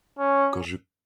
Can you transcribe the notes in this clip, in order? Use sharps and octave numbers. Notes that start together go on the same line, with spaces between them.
C#4